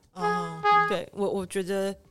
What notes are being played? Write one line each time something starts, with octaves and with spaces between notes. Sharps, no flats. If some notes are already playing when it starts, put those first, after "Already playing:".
G#4
G#4